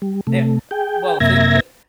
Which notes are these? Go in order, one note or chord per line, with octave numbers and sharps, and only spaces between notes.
G3
C3 A3
G#4 G5
F#2 C3 A#3 E5 G#6 A#6